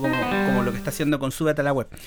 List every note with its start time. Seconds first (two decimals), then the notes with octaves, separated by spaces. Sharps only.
0.04 D#4
0.13 C5
0.22 B3
0.31 G3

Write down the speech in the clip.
Como, como lo que está haciendo con Súbete a la Web.